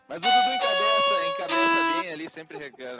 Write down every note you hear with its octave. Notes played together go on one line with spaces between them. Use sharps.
F#5
C#5
E4